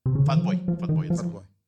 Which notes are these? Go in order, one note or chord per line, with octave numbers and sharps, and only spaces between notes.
C3
C#3
D#3
F3
F#3
F3
D#3
F3